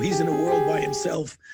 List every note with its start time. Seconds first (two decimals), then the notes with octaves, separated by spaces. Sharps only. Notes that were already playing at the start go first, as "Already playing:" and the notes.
Already playing: G#4
0.11 G4
0.31 G#4
0.47 G4
0.51 G#4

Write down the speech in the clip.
He's in a world by himself.